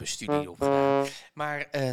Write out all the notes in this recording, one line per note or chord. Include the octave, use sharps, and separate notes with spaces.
D3
C#3